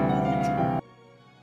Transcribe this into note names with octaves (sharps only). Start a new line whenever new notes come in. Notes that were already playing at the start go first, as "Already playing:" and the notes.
Already playing: D2 C3 E3 G3
F#5
F5
F5
C3 E3 G3 G5